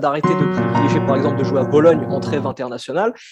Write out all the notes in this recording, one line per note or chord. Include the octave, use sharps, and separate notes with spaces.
F#3 C6
F#3
A#2
A#2 A#5
F#3
A#2
A#2
F#3
A#2
A#2
A#2
F#3
A2